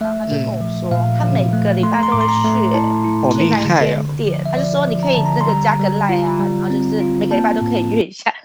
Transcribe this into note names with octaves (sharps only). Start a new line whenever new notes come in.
A3 E5
A#2
F3
A#2 F5
F3
A3
A3 C6
A#5
C6
A2 D6
C6
A#5
A3
E4 A5
E4
A3
D3
D3
F3
E5
F3 D5
F3
A#5
D3 A5
A#5
C6
G3 A#5
G3
F4
G3
C4
F4
A#3 A5
A2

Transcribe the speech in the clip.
然后他就跟我说，嗯、他每个礼拜都会去、去那一间店。哦、他就说你可以那个加个赖啊，然后就是每个礼拜都可以约一下。